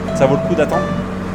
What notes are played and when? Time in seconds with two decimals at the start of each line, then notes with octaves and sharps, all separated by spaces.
0.07 D3 F3 A#3 E5
0.73 D3 F3 A#3 D5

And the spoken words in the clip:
Ça vaut le coup d'attendre,